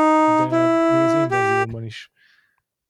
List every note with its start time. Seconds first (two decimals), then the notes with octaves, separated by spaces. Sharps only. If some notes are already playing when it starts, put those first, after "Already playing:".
Already playing: D#4
0.52 E4
1.31 G4